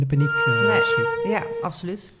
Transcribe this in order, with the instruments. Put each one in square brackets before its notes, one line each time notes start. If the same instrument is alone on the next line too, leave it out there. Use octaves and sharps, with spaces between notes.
[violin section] A#4 [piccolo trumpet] F6